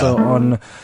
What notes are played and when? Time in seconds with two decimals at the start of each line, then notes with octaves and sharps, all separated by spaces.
0.17 A3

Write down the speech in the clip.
so on.